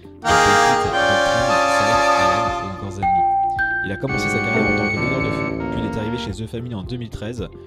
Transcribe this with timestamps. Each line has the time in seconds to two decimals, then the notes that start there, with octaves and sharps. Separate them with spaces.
0.25 D#3 A#3 G#4 F5 G5
0.93 C#4 F4 D5 G5
1.48 A5 D#6
3.03 G5
3.59 G6
4.09 G#2 G3 F#4 C#7
4.54 G#2 A3 A4
4.97 A1 D2 D3
5.60 A#3